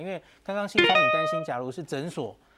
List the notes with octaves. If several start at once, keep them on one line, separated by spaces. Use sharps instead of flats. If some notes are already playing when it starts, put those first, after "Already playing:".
F4
A#4
F#5
D#5